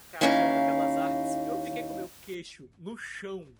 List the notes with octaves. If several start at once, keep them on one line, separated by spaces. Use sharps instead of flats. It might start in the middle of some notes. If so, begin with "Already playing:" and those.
D#2 B2 C#4 D#4 E4 F5